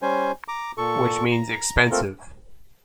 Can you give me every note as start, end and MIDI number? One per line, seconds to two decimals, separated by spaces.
0.02 0.32 55
0.02 0.32 61
0.02 0.32 72
0.02 0.32 80
0.48 0.72 82
0.48 0.72 86
0.78 1.24 46
0.78 1.24 69
0.78 1.24 85
1.31 1.90 82
1.91 2.00 57
1.91 2.00 58
1.91 2.00 60
1.91 2.00 65
1.91 2.00 69
1.91 2.00 70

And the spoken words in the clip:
which means expensive